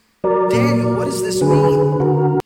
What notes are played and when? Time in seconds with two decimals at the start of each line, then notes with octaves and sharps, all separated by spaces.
0.24 F#3 A#4 D5
0.53 A#2
0.83 F#3
1.12 F#3
1.41 D3 G#4 B4
1.71 D3
1.92 B4
2.00 D3 F#4 A#4